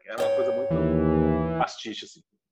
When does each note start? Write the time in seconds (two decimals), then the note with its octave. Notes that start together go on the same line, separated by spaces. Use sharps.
0.18 G#2 C#5 G5
0.70 D#2 E3